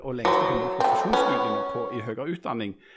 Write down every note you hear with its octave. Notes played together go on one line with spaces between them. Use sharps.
E3 F#3 C5
A3 C4
B3 C#4